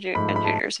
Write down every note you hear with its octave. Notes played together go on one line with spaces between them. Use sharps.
G#2 F3 A3 B5
B5
A5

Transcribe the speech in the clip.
ju- and juniors.